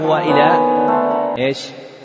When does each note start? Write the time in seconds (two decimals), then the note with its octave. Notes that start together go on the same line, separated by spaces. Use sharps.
0.03 D#3 F3
0.27 B3 D#4 C#5 G#5
0.76 D3
0.88 A3 C6
1.10 F#5 A#5